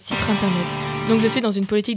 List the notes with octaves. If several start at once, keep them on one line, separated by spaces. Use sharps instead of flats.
D2 A#2 D3 G3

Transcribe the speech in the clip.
site internet. Donc je suis dans une politique